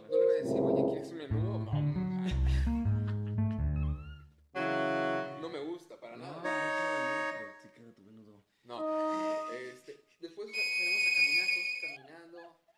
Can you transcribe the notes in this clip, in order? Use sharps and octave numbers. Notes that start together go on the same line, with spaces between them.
A#4 C5
C#2 F#2 A2 C3
A2
D3
F#3
C2
A#3
G#2
A3
D2
C#3 E3 F#3
D#4 C#5
D#4 D#5
C#7 D#7